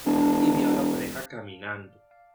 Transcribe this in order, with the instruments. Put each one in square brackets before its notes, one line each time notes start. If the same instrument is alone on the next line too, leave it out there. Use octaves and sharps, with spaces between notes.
[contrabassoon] E1 [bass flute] D4